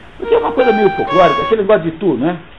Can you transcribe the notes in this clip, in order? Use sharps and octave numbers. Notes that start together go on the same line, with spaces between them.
A#4
G5
C#5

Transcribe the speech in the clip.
Porque é uma coisa meio folclórica, aquele negócio de Itu, né?